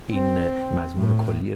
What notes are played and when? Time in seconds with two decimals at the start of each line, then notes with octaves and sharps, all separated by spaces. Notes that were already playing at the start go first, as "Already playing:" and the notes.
0.14 C4
0.98 A2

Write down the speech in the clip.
این مضمون کلی